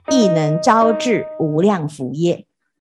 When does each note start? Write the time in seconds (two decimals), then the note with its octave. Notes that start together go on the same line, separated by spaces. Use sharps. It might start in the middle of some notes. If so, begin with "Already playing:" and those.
0.08 D#4
0.22 D#4
0.81 D#4